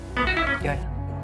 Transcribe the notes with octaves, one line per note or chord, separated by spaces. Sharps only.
B3
F#4
E4
C#4